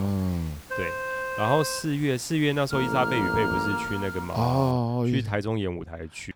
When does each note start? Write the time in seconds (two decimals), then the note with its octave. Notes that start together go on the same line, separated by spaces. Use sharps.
0.70 C5
2.71 A1 A#3 F6